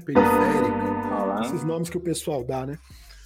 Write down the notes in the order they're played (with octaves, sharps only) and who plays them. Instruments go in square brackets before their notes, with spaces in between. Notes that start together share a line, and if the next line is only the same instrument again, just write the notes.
[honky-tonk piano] G2 B4 D#6 [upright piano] A#3 B3 A#5